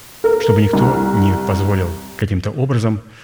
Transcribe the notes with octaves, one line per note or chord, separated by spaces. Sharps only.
A#4
C2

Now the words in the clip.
чтобы никто не позволил каким-то образом